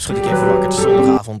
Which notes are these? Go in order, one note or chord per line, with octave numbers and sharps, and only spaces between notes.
G3
G4
F#3
B4
G3
G3 A4
G4
G3
C4